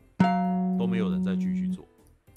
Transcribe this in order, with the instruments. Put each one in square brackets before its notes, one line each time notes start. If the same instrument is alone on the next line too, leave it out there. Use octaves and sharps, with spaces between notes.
[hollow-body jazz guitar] F#3 F5